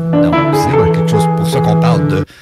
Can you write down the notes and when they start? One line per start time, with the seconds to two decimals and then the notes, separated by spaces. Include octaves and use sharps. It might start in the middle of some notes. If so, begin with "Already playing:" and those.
Already playing: E3
0.13 D4
0.33 D3 E4
0.53 G#4
0.73 E3 A4
1.13 G#4
1.53 E3 G#4
1.93 D3